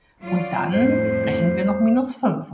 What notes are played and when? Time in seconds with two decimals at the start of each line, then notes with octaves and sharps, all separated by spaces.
0.22 F#3 F4 D5
0.74 F2 A2 G3 C5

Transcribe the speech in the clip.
Und dann rechnen wir noch minus 5.